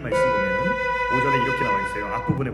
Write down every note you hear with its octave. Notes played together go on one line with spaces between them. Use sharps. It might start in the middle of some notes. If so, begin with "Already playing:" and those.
B4 C5 B5